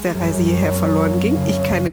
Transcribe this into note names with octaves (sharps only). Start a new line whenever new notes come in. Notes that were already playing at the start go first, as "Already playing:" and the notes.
Already playing: G#3
F#2
F#2
C#4
C#4
A#3
C#4
C#3
C#4